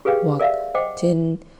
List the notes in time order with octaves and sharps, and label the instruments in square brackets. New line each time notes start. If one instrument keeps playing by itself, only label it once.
[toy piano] G4 G#4 B4 F5 G5
A#4 D5 E5 F5
C5 D#5 F#5 G5 D6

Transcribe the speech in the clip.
hoặc trên